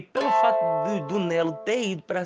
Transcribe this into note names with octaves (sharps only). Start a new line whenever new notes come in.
A3 C5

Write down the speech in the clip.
pelo fato do, do Nelo ter ido para